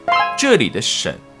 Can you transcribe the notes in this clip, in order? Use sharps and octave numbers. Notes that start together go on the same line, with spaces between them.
F5 G#5 C6 E6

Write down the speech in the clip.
这里的沈，